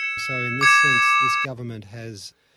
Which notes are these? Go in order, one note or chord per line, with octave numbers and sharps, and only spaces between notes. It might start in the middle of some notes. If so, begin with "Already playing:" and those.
Already playing: E6 G#6 C#7 E7
D6 G#6 C#7 E7